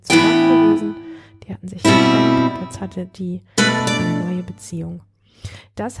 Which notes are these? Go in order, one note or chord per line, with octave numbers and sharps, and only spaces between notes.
A2 E3 B3 E4 G5
B2 G3 C4 E4
B2 A3 D4 B4
D5